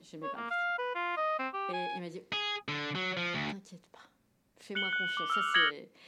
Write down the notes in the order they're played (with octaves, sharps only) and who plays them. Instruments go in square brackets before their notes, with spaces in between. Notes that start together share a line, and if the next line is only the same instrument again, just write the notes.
[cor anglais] C#5
A#3
F5
B4
F4
D#5
C4
G4
G#5
[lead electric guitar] G#4
D3
F#3
F3
D2
[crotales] F#6 C#7 F#7 G7
F#6
D6
E6 F6 F7
D#6 G#6 A#6 C#7 F#7 G7